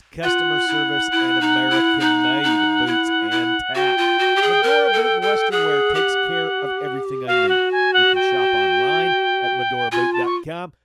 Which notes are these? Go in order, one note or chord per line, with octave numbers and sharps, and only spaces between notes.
F4 F#5
E4
E4
D#4
E4
D#4
D#4
E4
E4
F#4 G5
F4
F#4
G4
G#4
A#4
A4
A4
G#4 F#5
G4
F#4 F5
F#5
G#5
F#5
G5
F4 G#5
A5
C#6